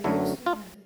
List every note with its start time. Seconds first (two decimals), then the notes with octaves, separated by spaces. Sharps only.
0.04 F#2 D3 F#3 A3 E4
0.46 F4